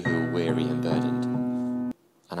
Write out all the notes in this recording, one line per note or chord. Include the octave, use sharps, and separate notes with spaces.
B2 A#6
B2
B2
B2